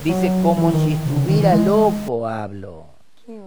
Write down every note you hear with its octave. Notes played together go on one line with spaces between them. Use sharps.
F#3
E3
D#3
C3
C#3
D#3
E3
G#3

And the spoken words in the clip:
Dice, como si estuviera loco hablo.